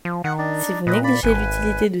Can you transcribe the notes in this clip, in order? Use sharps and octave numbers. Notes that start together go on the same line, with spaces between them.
F3
D#3 F#5
D4 D#4 D5
A#2 B4 D#5
D5 B5
G#1 B4 G#5